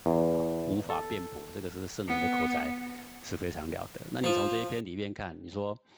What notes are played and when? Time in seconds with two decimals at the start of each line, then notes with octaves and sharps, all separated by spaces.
0.06 E2
0.90 A4
2.07 B3
4.24 F3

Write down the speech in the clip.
啊，无法辩驳，这个是圣人的口才，是非常了得。那你从这一篇里面看，你说